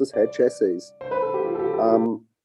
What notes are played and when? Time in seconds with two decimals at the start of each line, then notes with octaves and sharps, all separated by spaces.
0.13 D5
1.01 C5
1.11 B4
1.22 A4
1.34 G4
1.44 F4
1.55 A4
1.59 G4
1.73 A4
1.84 F4
1.88 G4